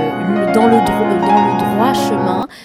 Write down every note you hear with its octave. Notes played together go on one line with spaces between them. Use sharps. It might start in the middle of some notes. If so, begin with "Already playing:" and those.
Already playing: B2 G#3 C#4 F4 F5 F#5
G#3
F4
D#5
C#4 F5
F#5
B2
G#5
G#3 A#5
F4
C#4 A#5
G#5
B2 A#5
G#3
F4
C#4
B2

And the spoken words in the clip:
dans, le dans le droit chemin